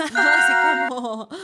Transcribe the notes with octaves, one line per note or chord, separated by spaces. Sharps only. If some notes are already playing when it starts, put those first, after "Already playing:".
F#4 F5 A#5 F#6 G6